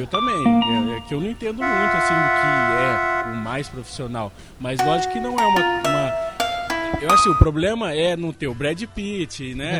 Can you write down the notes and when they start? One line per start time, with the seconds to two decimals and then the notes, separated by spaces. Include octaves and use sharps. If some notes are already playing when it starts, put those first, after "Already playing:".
0.14 D6
0.46 A#3
0.62 A#5
1.61 F4 E5 F#5
4.79 F#4
5.38 A#5
5.56 F4
5.84 E5
6.40 F5
6.70 E4
7.09 D#6